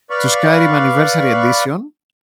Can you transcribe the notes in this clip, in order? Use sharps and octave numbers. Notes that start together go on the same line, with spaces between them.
B4 D5 F5 B5 C#6